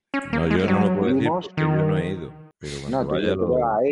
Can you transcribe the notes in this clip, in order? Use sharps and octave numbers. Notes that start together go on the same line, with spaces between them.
C#4
A#3
G#3
F#3
D#3